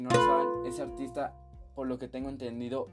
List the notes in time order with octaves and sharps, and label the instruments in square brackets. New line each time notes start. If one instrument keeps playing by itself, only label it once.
[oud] F4 B4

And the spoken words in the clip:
no lo saben, ese artista, por lo que tengo entendido,